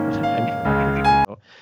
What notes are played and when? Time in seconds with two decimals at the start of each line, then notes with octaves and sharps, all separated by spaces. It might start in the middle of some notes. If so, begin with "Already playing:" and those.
Already playing: G#2 D#3 A#3 C#4
0.23 F5
0.65 C#2 C#3 G#3
1.04 G#5